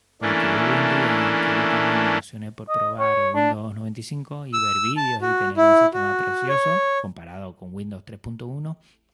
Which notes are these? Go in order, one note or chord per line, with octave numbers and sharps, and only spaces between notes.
E3 A3 A#3 C#4 D4
D#5
C#5
D4
E6
A5
F#4
E4
F#4
C#5